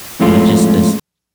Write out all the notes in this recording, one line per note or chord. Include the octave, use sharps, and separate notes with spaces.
F2 A2 G#3 A3 C#4 F4